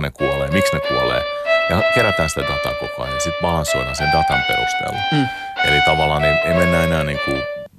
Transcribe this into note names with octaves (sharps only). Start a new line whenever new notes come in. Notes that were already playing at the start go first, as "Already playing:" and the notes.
C#5
C#5
D5
E5
E5
D5
D5
E5
G5
F#5
G5
F#5
E5
C#5
D5